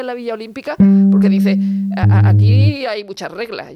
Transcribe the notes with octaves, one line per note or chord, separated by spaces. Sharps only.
G3
G#2